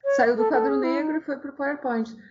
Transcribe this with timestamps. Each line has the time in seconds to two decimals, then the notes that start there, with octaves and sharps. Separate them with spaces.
0.05 C#5
0.37 A4
0.53 A4
0.69 G#4
0.84 E4
1.00 D#4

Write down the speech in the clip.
Saiu do quadro negro e foi para o PowerPoint.